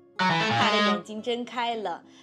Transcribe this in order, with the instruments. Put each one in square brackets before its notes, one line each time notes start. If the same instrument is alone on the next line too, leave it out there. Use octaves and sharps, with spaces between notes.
[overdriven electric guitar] F#3
E3
A3
A#2
G#3